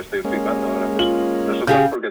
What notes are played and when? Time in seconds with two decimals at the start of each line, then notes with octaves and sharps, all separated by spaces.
0.25 G#3 A#3 C#4
0.99 F4 F#7
1.67 C#3 G4 G#4 G6